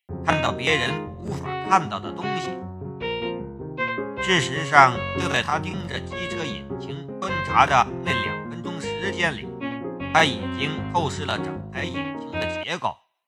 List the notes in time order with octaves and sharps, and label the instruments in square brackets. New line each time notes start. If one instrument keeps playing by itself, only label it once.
[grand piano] F2 C#3 F#3 C4
[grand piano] F2 [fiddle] D#4
[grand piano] C3 F#3 A#3
[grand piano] F2 [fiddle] F4
[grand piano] D#3 G#3 D#4 A#4
F1
F2 C#3
[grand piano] C#3 [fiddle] F#4
[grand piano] F3 G#3 D#4
G#2
F3 G#3 C#4
[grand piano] C#3 [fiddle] F#4
[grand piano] F#3 C4 F4
F#2
C#3 F#3
[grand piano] A#1 [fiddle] A#4
[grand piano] A#2 F3 C4 F4
C#2
C3 D#3
[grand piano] A#2 [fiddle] C5
[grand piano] G#3 C#4 G#4 C5
[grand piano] C2 [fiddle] C5
[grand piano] C3 F3
[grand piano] C#3 [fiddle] C#5
[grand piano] F3 C4 F#4 C#5
[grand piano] F#1 [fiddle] C#5
[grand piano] F#2 C#3 F#3 C#4
F#1
F#2 D#3 F#3
F#1
F2 C3
[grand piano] A#1 [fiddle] C#5
[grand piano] G#2 F3 A#3 F4
C#2
C3 F#3 C#4 G#4
C#3
G#3 C4
[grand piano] F#1 [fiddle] C5
[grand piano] F2 D#3
C2
C3 F3
[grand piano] F#2 [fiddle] C5
[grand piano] D#3 G#3 D#4
A#2
G#3 C#4
[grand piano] G#1 [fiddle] A#4
[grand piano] F#2 F3 G#3 C4
C#2
C3 F#3 A#3
[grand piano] A#2 [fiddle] C#4
[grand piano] F3 C4 D#4 G#4
[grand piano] F#1 [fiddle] C#4
[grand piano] F#2 F3 G#3 C4
[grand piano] F#2 [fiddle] C4
[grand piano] F3 G#3
G#1
F#2 C#3
F#2
D#3 F#3 C#4 F#4
G#1
F#2 F3 C4
[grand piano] D#3 [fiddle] C#4
[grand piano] A#3 D#4
[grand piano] F2 [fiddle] D#4